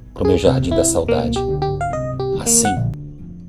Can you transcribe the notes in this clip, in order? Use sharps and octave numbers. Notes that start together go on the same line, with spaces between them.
G#4
C3
E4
A#3
G4
G4
F5
D#5
G4
A#3
F#5
A#1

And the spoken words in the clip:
para o meu jardim da saudade. Assim,